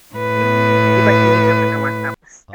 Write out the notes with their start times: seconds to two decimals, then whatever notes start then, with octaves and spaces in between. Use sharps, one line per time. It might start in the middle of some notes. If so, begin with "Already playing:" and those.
0.15 A2 B4